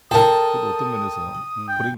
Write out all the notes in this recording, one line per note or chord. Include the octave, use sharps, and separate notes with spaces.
A4 A#4 G5 A5 D#6
G5